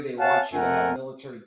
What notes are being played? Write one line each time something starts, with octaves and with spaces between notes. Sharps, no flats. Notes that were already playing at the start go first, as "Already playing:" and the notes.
F#4 C#5 F5 F#5 G#5 A5
F2 F3 A3 A#4 F#5 G#5